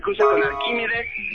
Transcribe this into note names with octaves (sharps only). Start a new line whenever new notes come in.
G#4 E5 F5 B5 C#6 D#6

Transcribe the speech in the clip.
cruce con Arquímedes,